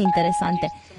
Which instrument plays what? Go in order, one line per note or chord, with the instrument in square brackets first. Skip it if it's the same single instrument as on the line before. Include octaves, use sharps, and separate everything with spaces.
[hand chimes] G#5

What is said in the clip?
interesante.